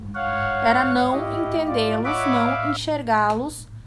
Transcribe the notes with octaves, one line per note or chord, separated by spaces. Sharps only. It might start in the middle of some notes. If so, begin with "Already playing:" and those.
C#5 F5 F#5
E4 G4 D#5
F4 D5
C#5 D#5 E5 F#5 B5 D6
E5 F5